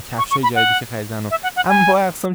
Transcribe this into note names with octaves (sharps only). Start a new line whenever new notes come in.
C#6
C#6
B5
F#5
E5
F#5
F#5
G#5